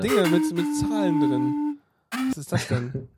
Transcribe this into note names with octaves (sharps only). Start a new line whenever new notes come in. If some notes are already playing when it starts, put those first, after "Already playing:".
G#4
D#4
D4
A#3
C4